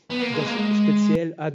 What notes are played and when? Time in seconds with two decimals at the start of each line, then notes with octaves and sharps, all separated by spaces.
0.11 B3
0.23 A#3
0.35 G#3
0.47 A#3
0.58 G#3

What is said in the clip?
dass speziell